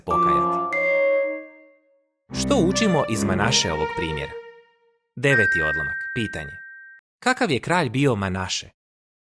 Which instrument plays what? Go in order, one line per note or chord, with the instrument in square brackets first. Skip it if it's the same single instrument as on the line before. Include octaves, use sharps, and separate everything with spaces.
[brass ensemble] F#2 F3 [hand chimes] D6
[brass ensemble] D#4 C#5 [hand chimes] C7
[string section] C2
D5
C#2
A#4
[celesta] G6 A#6